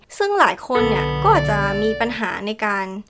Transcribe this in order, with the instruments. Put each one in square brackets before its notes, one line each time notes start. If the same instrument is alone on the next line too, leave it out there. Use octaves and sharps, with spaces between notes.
[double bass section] B1 D3 [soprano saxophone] B3 [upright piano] A4
[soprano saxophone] D5